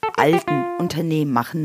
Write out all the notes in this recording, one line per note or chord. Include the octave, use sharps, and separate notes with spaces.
A4
A#4
G4
F4